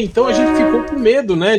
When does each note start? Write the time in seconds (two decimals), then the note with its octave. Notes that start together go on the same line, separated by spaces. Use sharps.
0.18 F#4
0.23 C#5
0.28 D#4